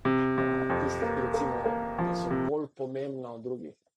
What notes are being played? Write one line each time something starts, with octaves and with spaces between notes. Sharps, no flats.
C3
C3
F2
A#3
A#3
A#3
F3
C3